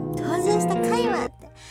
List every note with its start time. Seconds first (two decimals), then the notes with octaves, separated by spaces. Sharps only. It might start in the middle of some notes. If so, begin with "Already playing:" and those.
Already playing: B2 D#3 G#3 B3 F4
0.46 F3
0.76 A#3
1.04 B3